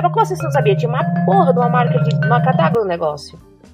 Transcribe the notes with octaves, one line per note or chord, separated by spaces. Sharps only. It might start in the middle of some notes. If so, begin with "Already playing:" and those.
Already playing: D#3
C#3
D#3
F3
F3
F3
D#3
C#3
D#3
C#3
D#3
F3
F#3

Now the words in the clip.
Mas como assim você não sabia? Tinha uma porra de uma marca de uma catálogo no negócio.